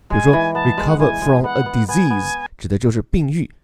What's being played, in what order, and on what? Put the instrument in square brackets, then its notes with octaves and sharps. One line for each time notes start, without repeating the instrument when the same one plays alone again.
[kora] G#3 [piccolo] G#5
[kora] E3
[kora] B3 [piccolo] A5
[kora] G#3
[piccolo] F#5
[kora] E3 [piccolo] G#5
[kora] G#3
[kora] B3 [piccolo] F#5
[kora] B3
[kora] B3 [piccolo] G#5
[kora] B3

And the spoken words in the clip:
比如说 recover from a disease，指的就是病愈。